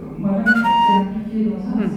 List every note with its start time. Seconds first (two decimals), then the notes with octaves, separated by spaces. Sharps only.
0.46 F#6
0.55 F6
0.64 A#5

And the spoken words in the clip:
moi-même, je suis assez impliquée dans un de hmm.